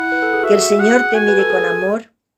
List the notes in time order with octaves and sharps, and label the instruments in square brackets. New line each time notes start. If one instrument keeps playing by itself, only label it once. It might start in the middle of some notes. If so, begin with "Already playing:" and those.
Already playing: [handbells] E4 [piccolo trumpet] F#5
[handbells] B4
A4
G#4
[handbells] F#4 [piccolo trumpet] E5
[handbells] F#4
[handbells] G#4 [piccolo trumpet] F#5
[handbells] F#4 [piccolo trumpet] G#5
[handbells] B4
A4
G#4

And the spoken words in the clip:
que el Señor te mire con amor